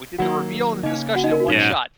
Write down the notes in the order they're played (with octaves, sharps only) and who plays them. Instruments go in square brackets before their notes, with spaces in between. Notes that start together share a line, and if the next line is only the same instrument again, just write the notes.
[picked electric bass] D#3 F#3 A#3 [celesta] F#4 F#5
[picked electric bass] C#3 A#3 C#4 [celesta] D#4 D#5
[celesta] F#4 F#5
D#4 D#5
A#4
F#4
[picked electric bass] A#2 F#3 C#4 [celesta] D#4